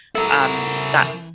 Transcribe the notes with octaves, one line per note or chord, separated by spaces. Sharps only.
E4 A4 A#4